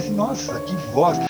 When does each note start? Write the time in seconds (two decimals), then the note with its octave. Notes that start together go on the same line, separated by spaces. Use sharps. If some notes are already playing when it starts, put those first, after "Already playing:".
Already playing: D#2 D3 C5
0.48 C#5
1.08 C3 E3 F#5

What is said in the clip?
assim, nossa, que voz.